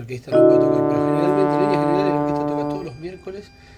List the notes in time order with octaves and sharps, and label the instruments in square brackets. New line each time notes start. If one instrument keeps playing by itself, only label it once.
[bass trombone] D3 [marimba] E4 F#4 D#5